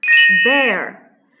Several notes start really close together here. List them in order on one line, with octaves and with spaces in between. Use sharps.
D#7 A#6 E7 F#7